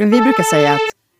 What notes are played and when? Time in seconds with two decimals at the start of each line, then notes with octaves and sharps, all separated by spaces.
0.12 A4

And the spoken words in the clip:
Vi brukar säga att